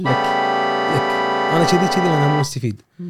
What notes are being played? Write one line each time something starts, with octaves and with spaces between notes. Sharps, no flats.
C#3 G3 A3 B3 G4 B5